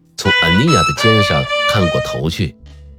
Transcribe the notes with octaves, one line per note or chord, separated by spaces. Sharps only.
B4
E6
D5
D5
D#5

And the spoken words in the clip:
从安妮亚的肩上探过头去，